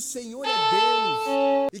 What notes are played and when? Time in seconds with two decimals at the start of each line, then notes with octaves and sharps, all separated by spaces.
0.45 A4
1.25 C#4